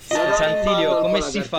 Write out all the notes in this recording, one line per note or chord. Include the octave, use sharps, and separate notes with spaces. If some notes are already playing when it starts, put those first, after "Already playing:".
D#5 A5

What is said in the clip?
La davi in Santilio, come si fa?